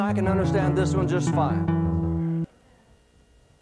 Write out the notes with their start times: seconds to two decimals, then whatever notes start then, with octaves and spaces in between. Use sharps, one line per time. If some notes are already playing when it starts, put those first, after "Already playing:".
Already playing: G#3
0.09 G#2
0.26 E2 F#3
0.43 C#3 E3
0.61 E2 D3
0.79 E2
0.97 B2
1.14 B2
1.27 E3
1.32 F#2 D3
1.50 F#2 E3
1.68 F#2 E3
1.85 E2
2.03 E2